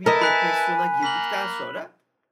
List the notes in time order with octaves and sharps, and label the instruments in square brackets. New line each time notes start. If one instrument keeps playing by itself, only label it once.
[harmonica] E4 B4 A5 [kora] A#4 D#5
[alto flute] G#5 [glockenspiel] B5 F#6 B6
[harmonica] A#3 [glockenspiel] B6 F#7